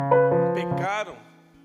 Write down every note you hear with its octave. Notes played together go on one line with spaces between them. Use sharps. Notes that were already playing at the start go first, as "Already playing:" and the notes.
Already playing: C#3
B4
F3 B4
C#3